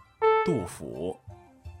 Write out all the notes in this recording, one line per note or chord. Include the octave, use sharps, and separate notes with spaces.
A4